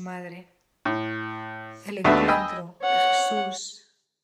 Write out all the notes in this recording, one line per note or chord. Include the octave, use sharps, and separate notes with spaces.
A2
D#2 A3 B3 D4 F#4 E5
D#5 G5 G#5 B5 E6
C#5 F#5